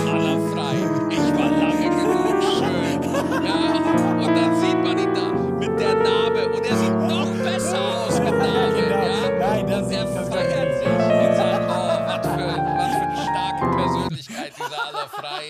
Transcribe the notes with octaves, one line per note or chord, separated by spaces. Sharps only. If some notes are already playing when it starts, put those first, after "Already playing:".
Already playing: A2 E3 G#3 G#4
E4
E4
E4
D#4
D#2 D3 F#3 A#3 D4
D#4
D4
D#4
F4
F#4
G4
F#2 C#3 F3 A#3 D#4
D4
D#4
E4
D#4
E4
D#4
E4
D#4
E4
A#2 F3 A#3 D#4
E4
F#4
G4
F2 C#3 F#3 A#3 G4
A4
A#4
A4
A#4
A2 F#3 A3
C5
C#5
F2 C#3 E3 G#3 B4
A#4
A4
A#4
C#5
C2 B2 G3 D5
D5
C#5
C5
C#5
A#2 F3 A3 C#5
E5
D#5
D5
D5
D#5
E5
D#2 D3 F3 A#3 F5
G5
G#5
G5
G#5
A#5
E2 C3 F3 C6
B5
A#5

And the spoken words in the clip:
Allah frei. Ich war lange genug schön. Ja, und dann sieht man ihn da mit der Narbe. Und er sieht noch besser aus mit Narbe. Ja, genau. Ja? Nein, das und er ich- das glaub ich feiert nicht. sich und sagt, oh, was für, ein, was für eine starke Persönlichkeit dieser Allah frei